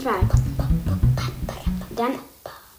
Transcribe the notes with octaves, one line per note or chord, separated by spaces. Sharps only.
A2
B2
C#3
C#3
E3
F#2
B2
B2
A3
F#3